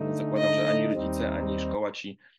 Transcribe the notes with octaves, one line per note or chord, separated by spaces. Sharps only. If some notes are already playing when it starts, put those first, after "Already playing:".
Already playing: D3 A3 D#4
D#5
D#2 D#3 G3 C4 D#4